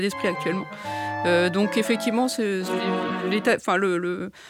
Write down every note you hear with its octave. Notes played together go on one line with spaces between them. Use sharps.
G#2 C#4 C#5 A5 C6
D3 D#3 C5 G5 C6
G#3
G#2 D5 A5
F3 D4 E4 C5 C#5
A3 C#4 E5
F#3 A#3 D#4 F#4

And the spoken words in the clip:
d'esprit actuellement. donc effectivement, l'état, enfin le,